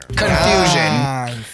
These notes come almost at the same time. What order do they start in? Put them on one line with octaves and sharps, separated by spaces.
C#4 E4 D#4 A3